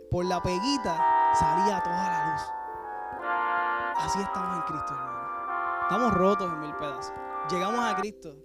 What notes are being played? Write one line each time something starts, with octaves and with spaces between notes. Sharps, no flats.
A#3 D4 G4 B5
B3 E4 G4 A#5
A#3 D#4 G4 A5
G3 B3 D#4 F#4 A5
G#5
A#3 D4 F4
A#3 C#4 E4 G4 A#5
D#6
G3 A#3 D4 F4
D6
A3 C4 F4
D6
A#3 D4 F4
D6
A#3 D4 G4
D6
A#3 D4 F#4